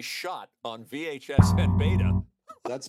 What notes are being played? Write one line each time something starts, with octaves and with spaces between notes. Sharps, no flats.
A#1 F#2 F3 G3